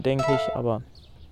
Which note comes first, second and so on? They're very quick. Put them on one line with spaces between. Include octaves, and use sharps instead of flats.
E5 B5 A4 F5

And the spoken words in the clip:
denke ich. Aber